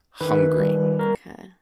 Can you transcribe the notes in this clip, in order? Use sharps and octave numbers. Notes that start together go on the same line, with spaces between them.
D#3 B4
G3
A#4